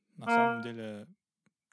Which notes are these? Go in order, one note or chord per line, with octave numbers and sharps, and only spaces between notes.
A#3